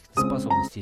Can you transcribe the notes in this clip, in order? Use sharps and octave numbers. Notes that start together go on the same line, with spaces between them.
C#3 G#3 C4 D#6
A#5